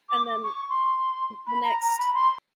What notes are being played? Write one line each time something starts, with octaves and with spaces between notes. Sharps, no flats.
D6
C#6
C6
B5
A#5
A#5
B5
C6